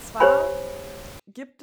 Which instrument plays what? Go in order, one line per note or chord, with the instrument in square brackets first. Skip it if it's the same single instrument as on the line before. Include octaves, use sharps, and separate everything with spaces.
[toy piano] G4 C5 C#5 G#5 B5